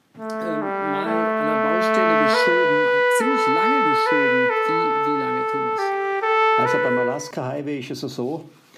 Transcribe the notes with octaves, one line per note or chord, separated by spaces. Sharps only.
A3
G3
A3
B4
A4
B4
A4
G4
A4
B4